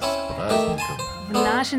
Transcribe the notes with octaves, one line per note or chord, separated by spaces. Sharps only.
C4 C#4 E4 C#5
D#3 A3 G4 E5
G#5 A5 C6
C5
B3 D4 A4 C5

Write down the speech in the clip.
с праздником. В нашей